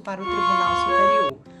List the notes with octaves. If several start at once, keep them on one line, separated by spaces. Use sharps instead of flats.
F4 C#6
C#5